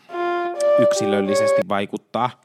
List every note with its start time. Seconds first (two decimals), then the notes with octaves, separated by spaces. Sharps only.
0.11 F4
0.57 D5
0.96 G4
1.27 C#5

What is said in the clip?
yksilöllisesti vaikuttaa.